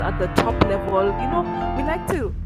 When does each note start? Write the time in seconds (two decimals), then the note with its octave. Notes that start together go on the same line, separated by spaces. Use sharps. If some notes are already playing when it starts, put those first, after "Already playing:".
Already playing: A1 G2 D3
0.38 F1 F2 F3 D5
0.62 D5
0.85 D5
0.96 F5
1.07 A5
1.19 G5
1.30 A1 A2 F3
1.45 A5
1.54 G5
1.61 F5
1.76 A5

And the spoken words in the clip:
at the top level, you know, we like to